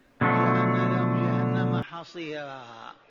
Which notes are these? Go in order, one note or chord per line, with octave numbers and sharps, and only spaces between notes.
B2 D3 F3 F#3 A3